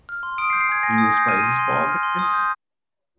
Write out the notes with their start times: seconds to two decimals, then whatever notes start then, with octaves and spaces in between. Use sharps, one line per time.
0.09 F6
0.23 C6
0.38 D#6 D7
0.50 C7
0.53 G6
0.61 C7
0.69 G#5 G#6
0.83 G#5 A#6
0.94 G#6
0.98 D#6
1.06 A#6
1.14 G6 C7
1.28 F6 D#7
1.43 C6
1.59 C6
1.73 F6
1.89 F6
2.03 C6
2.19 D#6
2.34 G6